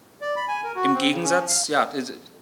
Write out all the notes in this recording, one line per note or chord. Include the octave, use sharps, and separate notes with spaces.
D5
B5
G#5
A#4
F#4
C4
C#3
C#4
F3
F5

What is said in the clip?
im Gegensatz ja,